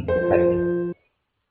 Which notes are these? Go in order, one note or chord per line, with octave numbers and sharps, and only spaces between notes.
C5
F3